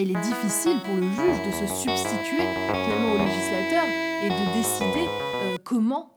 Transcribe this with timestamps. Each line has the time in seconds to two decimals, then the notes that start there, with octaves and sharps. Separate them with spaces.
0.15 G#3 E4
0.32 B3
0.49 G#3
0.66 F#3 F#4
0.84 E4
1.01 C#4
1.18 C#3 E4
1.28 E2
1.36 F#2
1.53 E2
1.70 F#2
1.88 F#2 F#4
2.04 G#2 E4
2.39 F#2
2.56 F#2
2.69 G#2
2.74 F#2 C#4
2.91 G#2
3.08 F#2
3.19 E2
3.25 F#2 E4
4.29 F#2 F#4
4.47 F#2
4.64 G#2
4.81 F#2 B4
4.94 E2
5.07 G#2
5.20 C#3
5.33 B2